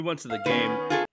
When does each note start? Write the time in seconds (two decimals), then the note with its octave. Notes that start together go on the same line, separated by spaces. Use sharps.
0.30 F5
0.46 D#3 B3 C#4 B4
0.90 F4 G#4 A4